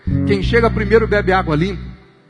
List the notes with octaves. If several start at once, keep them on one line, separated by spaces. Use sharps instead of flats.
F#2 C#3
B1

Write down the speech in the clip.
Quem chega primeiro bebe água limpa?